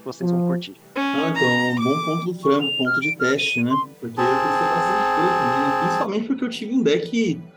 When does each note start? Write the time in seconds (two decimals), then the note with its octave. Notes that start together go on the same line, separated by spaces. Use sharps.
0.22 F3
0.96 C#4
1.35 A#5
1.79 D6
2.44 C#6
2.61 F7
2.86 F6
3.02 D7
3.20 F6
3.38 D#7
3.70 C6
4.18 C4 G#4 A5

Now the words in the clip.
que vocês vão curtir. Não, então, é um bom ponto do frango, ponto de teste, né? Porque eu testei bastante coisa também, né? Principalmente porque eu tive um deck